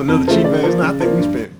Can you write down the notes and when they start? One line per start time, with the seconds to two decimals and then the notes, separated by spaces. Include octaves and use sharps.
0.08 F2
0.27 C#3 F3 A3
0.44 C#3 D5
0.63 F3 A#3
0.81 C#3
1.00 F3 A#3
1.18 G2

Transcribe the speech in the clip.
another cheap ass night. I think we spent.